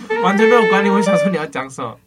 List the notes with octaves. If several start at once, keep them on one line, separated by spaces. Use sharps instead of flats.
A4
A#4
G4
A4
A4
A#4
D5